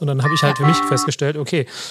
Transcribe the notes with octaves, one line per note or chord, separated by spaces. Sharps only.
C6 D6 A6 A#6
D4 G4 F#5 C#6 E6 B6